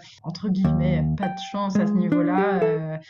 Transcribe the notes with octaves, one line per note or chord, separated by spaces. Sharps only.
D#2
G5
G#3
D4
G4
A4